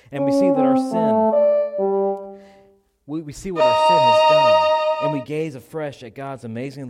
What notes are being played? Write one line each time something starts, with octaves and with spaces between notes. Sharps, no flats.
C#4
C4
A3
D5
G3
D#5 A#5